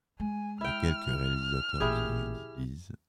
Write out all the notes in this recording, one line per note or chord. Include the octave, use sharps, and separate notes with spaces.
G#3 G#5
E4 G5 F6
A1 A#2 E4 G4 G#4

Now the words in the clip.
Il y a quelques réalisateurs qui l'utilisent,